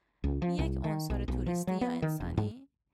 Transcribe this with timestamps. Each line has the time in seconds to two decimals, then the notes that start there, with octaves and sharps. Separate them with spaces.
0.24 C#2
0.42 F3
0.59 C2
0.84 D#3
1.10 B1
1.28 B1
1.46 F3
1.67 F#3
1.81 B3
2.02 D#3
2.20 E1
2.37 G#2